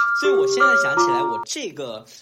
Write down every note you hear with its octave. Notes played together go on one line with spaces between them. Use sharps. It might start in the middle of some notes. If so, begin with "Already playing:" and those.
Already playing: D6 F6
G4
C#5 D6 F6
F4 A#5 D6